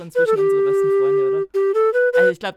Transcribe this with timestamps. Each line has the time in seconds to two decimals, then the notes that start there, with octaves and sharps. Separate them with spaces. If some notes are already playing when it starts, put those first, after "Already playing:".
0.15 B4
0.27 A4
0.37 G4
1.54 G4
1.74 A4
1.94 B4
2.13 B4